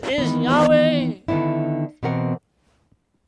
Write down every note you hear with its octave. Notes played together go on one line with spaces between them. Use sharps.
D#3 E3 B3
D3 D#3 B3 D4 E4
B2 E3 C4 A#4 F#5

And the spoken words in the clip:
is Yahweh.